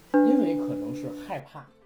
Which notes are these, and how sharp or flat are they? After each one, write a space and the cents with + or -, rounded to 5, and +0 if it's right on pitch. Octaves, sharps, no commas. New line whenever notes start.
D4 +0 B4 +20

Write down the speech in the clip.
因为可能是害怕。